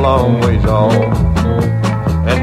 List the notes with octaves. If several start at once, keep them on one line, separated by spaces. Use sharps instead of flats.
A#2 A#3
A#1
A#2 A#3
A#1
A#2 A#3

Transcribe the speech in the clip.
long ways off. And